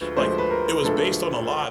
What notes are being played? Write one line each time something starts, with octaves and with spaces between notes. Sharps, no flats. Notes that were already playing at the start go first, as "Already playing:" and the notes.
Already playing: D2 D3 F3 G#3 B4
D2 D3 F3 G#3 C5
B4
A#4
D2 D3 F3 G#3 A4